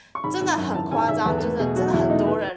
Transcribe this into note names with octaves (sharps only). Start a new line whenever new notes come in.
C#6
G#1 B5
G#1
F#2
E3 A5
G#1 G#5
G#1 E5
E2 B4
A4
A3 B4
B2 G#4
F#3 F#4
E2 E4
A3 D#4
B4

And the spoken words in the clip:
真的很夸张，就是真的很多人。